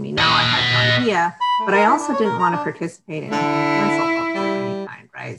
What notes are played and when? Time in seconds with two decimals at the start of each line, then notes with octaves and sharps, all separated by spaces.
0.18 D#5 F#5
1.41 B5
1.59 A3
1.73 A#4
1.87 E4
1.99 D4
2.13 C#5
2.24 A#4
2.39 A#5
2.52 D4
3.31 D3 E4
4.34 G3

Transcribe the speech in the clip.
me know. I had no idea. But i also didn't want to participate in, in cancel culture of any kind right?